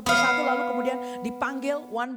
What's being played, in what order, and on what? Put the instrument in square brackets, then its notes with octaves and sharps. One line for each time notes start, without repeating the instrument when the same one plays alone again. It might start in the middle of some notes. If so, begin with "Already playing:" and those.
[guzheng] B3 F5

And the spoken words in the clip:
persatu, lalu kemudian dipanggil one